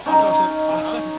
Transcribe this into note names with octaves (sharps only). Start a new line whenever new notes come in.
C#4 D#4